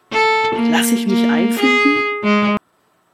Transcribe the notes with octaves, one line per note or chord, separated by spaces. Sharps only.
A4
A#3
A#3
G#4
G#3